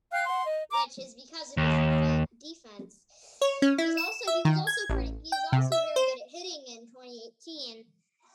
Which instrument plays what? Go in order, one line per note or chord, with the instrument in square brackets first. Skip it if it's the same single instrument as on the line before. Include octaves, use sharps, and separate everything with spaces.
[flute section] F5 G5 F6 F#6
F#5 C6
D#5
A#5 D6
[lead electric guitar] D#2
[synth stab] C#5
C#4
E4
E7
E5
D#3
G#6
A1
G5
C3
E5
C5